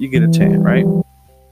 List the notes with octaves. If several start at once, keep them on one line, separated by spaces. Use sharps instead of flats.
E3
G3
F3